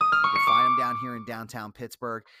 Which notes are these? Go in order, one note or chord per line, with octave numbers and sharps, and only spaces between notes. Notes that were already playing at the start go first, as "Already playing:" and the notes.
D#6
F6
C#6
C#7
D6